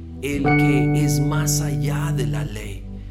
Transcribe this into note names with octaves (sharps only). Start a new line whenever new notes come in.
D3 F#5 C#7